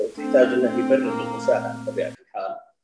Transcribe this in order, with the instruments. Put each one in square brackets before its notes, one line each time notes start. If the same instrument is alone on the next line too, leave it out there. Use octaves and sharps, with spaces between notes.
[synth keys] A3 D4 A4 [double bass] C4
[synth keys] A3 D4 A4 [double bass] C4
[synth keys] A#2 A3 C4 [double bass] A#3
[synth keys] A#2 A3 C4
A#2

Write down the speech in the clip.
تحتاج إنه يبرر للمشاهد بطبيعة الحال.